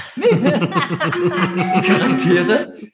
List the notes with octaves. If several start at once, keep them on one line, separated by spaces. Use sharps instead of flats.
F4
F#3
F#5
F#4
C4
B3
F4
D5